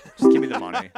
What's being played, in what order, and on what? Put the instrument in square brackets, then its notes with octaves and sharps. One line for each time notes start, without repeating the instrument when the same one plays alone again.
[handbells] C4 E4 G4